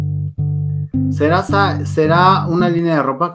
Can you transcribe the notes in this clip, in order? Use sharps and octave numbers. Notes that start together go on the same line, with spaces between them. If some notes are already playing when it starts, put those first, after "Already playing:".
Already playing: G2 D3
G2 D3
G2 D3 C4
G2 D3 D4
G2 D3
D3 A3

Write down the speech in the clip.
¿Será, ¿Será una línea de ropa?